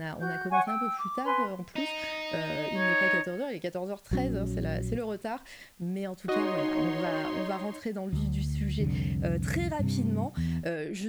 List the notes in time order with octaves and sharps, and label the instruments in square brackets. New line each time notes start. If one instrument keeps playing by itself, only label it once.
[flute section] F#4 G6
C#5 F#5 G#5 C#6
G5 E6
D6
B4 G#5 C6
[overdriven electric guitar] D#4
[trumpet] C#5
[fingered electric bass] A#1 F#3 C#4
[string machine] D#4 C#5 C6 [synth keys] F#4 D#5
[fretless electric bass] D2
C2 F2 D3
G2 C3
E2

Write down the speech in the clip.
a, on a commencé un peu plus tard en plus. Il n'est pas 14h, il est 14h13, hein, c'est, le retard. Mais en tout cas, voilà, on va, on va rentrer dans le vif du sujet très rapidement. Je